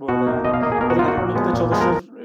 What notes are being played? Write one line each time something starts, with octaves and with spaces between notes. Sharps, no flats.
B2 F#4
A#3 D#4
B2 D#5
F5
A#3 D#4 D#5
G#4
B2 A#4
F#4
A#3 D#4 F4
F#4
A#2
F3 G#3 B3
A#2
F3 G#3 B3
A#4